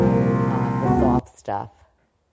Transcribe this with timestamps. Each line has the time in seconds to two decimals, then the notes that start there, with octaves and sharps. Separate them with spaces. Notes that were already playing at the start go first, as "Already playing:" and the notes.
Already playing: C2 A#2 F3
0.85 B2 F#4
0.88 C#2
0.99 F4